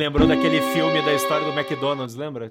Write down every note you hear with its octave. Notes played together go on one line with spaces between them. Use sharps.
C4 E4 G4 C#5